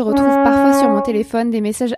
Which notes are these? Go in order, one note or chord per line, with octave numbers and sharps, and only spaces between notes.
C#4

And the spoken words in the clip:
retrouve parfois sur mon téléphone des messages